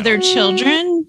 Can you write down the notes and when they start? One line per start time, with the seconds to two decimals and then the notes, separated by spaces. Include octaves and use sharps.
0.13 F#4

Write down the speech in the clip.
Other children?